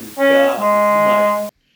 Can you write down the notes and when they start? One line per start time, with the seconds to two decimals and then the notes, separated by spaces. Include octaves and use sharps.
0.19 C#4
0.59 G#3